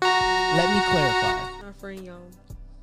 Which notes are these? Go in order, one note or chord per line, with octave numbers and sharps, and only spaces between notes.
F#4 A#5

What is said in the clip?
Period. let me clarify My friend, y'all.